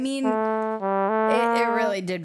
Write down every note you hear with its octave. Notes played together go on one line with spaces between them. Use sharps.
A3
G3
A3
A#3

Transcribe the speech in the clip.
mean, it, it really did